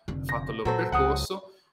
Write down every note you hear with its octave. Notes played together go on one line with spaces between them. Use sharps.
F1 D3
A#6
A#2 F#3 A4 C5
C#2 C#3 F#5 D#6